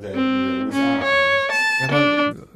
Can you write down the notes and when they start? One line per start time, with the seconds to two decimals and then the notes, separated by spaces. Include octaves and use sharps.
0.14 C4
0.72 C#4
1.04 C#5
1.52 A5
1.92 D4